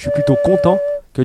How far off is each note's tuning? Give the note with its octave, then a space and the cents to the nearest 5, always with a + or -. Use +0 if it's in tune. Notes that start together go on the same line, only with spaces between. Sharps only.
D5 -25